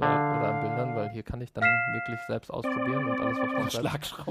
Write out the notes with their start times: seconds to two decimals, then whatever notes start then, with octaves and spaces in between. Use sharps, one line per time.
0.02 D3 F5
1.61 F5 F6 B6 C7 E7
2.64 C4 D5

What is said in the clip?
weil, ja. oder an Bildern, weil hier kann ich dann wirklich selbst ausprobieren und alles, was man selbst,